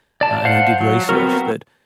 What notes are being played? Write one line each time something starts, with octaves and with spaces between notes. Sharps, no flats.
D5 A5
C5 F5 F#5
F#3
B3 C4 F#4 A#4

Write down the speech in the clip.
uh, and he did research, that